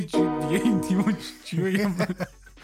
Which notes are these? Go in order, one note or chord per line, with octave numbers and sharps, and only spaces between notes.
B3 D#4 F#4 A#4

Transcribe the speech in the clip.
دیگه این تیمو چی بگم